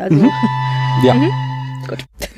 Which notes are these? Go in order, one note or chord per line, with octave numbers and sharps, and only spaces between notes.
C3 A5 B5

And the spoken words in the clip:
Also mhm. ja. Mhm. Gut.